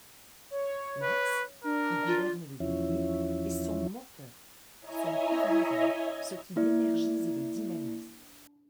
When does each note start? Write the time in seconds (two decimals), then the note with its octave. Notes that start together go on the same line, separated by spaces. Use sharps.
0.51 C#5
1.03 B4
1.64 D4 A#4
2.07 F4
2.60 E2 F3 C#4 E4
4.80 E4 C#5 D#5 E5 G#5 A#5
6.56 A#3 E4 D5